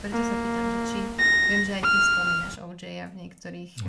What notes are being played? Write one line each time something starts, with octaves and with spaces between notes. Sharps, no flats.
A#3
A#6
F6